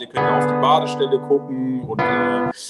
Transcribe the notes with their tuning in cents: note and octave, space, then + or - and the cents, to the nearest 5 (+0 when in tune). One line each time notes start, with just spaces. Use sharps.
D3 +0 B3 +0 G#4 +0
B3 +0 D4 -5 F4 -35